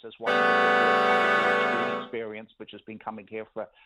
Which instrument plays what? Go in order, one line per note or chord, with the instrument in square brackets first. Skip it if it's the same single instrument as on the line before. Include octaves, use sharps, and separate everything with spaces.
[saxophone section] C#3 G3 A3 B3